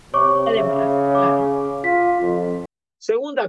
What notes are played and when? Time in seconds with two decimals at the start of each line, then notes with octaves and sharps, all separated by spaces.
0.14 C3 C#5 C#6 D6
0.57 C#3 E5
1.15 D6
1.84 F4 B6
2.21 F2